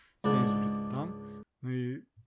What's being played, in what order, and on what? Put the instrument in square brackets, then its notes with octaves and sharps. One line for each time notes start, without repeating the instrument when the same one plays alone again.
[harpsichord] C#2 G#2 D4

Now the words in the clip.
сензорите там. Нали,